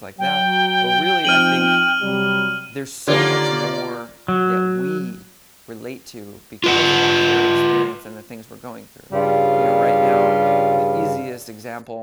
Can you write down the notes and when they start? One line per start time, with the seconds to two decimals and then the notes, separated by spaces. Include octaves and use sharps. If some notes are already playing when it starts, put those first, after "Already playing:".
0.19 F#3 G5
1.25 F3 C4 D#4 F6 D#7 F#7
2.01 C3 F#3 G3
3.07 D3 D#3 A#3 F4 G4 C#5 D5
4.28 F#3
6.64 F4 B4 F#5
9.12 G2 C#3 G3 F4